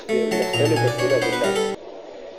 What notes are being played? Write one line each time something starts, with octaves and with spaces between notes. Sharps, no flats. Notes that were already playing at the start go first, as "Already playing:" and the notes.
A3
F#3 A5
A5
A#2 A#5
A5
B2 G#5
D5
D4 C#5
C#5
B3 C5
B4
G3 A#4
A4